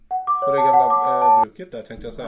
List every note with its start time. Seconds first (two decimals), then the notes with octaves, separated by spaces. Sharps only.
0.11 F#5
0.27 D6
0.42 C#5
0.58 A5
0.73 F#5
0.90 D6
1.05 C#5
1.22 A5